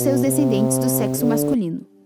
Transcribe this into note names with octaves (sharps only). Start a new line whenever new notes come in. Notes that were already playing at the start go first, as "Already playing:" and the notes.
Already playing: B2
C3
D3